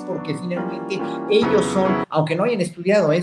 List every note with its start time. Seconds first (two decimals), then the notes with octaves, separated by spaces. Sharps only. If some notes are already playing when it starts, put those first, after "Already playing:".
Already playing: F#3 B3 D4
0.13 F#3 B3 D4
0.56 E3 G3 A#3 C#4 F4
0.99 E3 G3 A#3 C#4 F4
1.42 F2 C#3 F#3 B3 E4
1.85 C#3 F#3 B3 E4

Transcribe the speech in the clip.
porque finalmente ellos son, aunque no hayan estudiado, ¿eh?